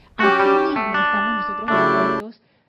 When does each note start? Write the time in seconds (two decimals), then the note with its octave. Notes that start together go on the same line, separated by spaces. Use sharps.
0.20 F#3 C#4 F#4 G4
0.40 G3
0.76 A3
0.94 D4
1.68 C#3 F#3 A3 D4 E4 G4